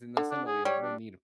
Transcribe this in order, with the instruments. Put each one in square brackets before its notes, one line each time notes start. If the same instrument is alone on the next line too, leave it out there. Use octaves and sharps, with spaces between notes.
[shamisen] D3
[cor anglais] D4
G#4
[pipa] G3 [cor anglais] C#5
[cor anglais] D4